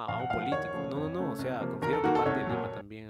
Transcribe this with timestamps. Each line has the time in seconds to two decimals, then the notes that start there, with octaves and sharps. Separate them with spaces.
0.08 A#1 F5
0.20 F#5
0.30 A#2 F3 F5
0.41 F#5
0.52 D#2 C#5
0.74 C#3 F3 A3
0.95 F2
1.17 C#3 A3
1.39 C2
1.60 C3 F3 A#3
1.82 D#2 A#4
1.93 A4
2.04 D#3 A#3 F#4
2.15 A4
2.26 C2 C#5
2.47 A#2 F#3